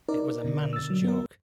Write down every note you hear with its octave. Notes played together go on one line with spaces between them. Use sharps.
D#4 A#4 D5
B2 D3
E6 A6
F#3
B3 A#4